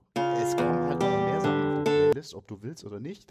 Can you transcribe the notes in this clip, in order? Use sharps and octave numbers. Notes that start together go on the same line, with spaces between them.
C#3 F4
E2
G3 G4
D3
D3 A4